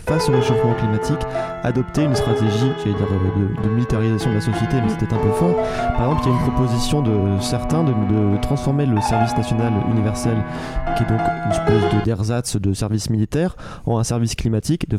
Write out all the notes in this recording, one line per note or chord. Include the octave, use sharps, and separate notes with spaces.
F3 B4
A4
G#4
C3
A4
F3
C3
F3 E5
F3
C3 D5
G#4
C3 G#4
G#4
E3 G#4
A2
E3
A2
A2
E3
E3 F4
E3
B2 A4
A4
B2
E5
B2 F5
A5
B2 C6
B5
B2
B2
B2
B2
B2
B2
B2
B2
B2 A5
G#5
F5
G#5
B2
B2
B2
E3
C3
E3 F5
E3 F5
E3 E5
G#4
E3 F4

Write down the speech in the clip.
face au réchauffement climatique, adopter une stratégie, j'allais dire, euh, de, militarisation de la société, mais mm. c'était un peu fort. Par exemple, il y a une proposition de certains de, de, transformer le service national universel, qui est donc une espèce de d'ersatz de service militaire, en un service climatique, de